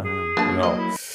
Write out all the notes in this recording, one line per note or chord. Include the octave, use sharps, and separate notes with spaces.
G#4
F#3 A#3 D4 A5
D#5
E4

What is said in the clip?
ja. Genau.